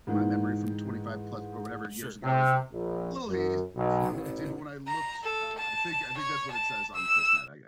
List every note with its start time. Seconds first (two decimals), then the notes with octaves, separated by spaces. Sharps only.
0.07 G#2 D#3 E3
2.23 C3
2.71 A#1
3.27 F#2
3.75 B1
4.10 A1
4.87 A#5
5.23 A4
5.58 A5
6.17 C#5
6.51 A5
6.94 E6